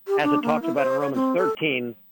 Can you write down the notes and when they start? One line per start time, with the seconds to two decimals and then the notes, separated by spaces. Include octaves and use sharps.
0.07 G4
0.22 D4
0.42 A#3
0.62 E4
0.76 C5
1.01 C#5
1.14 C4
1.38 A4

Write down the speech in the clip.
as it talks about in Romans 13,